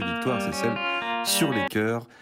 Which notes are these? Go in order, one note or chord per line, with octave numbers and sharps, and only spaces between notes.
A#3
G3
C#4
F4
A#3
G3
C#4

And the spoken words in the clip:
victoire, c'est celle sur les cœurs,